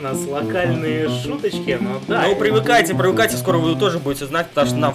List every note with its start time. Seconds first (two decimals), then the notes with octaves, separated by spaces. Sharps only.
0.13 F3
0.40 A2
0.64 C3
0.69 B2
0.87 B2
1.06 B2
1.24 D3
1.53 F3
1.67 F3
1.81 G3
2.08 F3
2.37 D3
2.50 C3
2.65 D3
2.79 E3
2.93 C3
3.11 A2
3.30 B2
3.48 C3
4.62 B2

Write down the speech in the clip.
нас локальные шуточки, но да. Ну, привыкайте, привыкайте, скоро вы тоже будете знать, потому что нам,